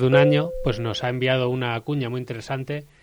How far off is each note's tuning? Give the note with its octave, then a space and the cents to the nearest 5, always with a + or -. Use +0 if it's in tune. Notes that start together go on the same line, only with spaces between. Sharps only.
C5 -25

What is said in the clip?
de un año, pues nos ha enviado una cuña muy interesante